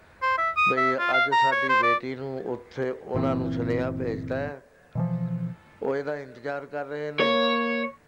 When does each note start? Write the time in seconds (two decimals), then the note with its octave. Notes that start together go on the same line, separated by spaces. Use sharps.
0.22 C5
0.38 E5
0.57 D#6
0.77 E5
0.99 F4
1.13 F5
1.32 A#5
1.52 C#5
1.69 C5
1.83 D5
3.14 G1 A#2 E3 C4
4.95 B2 E3 F3
7.20 A#3 C#5